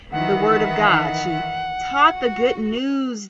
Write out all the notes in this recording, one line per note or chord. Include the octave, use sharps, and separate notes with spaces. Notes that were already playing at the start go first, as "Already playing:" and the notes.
D#3 E3 E5 F#5
F#4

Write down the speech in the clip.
the Word of God. She taught the good news